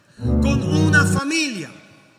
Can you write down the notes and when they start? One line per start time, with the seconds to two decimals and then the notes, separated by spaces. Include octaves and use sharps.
0.22 D2 B2
0.61 G2 D#3 F#3